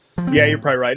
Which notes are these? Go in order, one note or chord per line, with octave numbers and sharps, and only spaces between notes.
F3
C4
A2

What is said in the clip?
Yeah, you're probably right.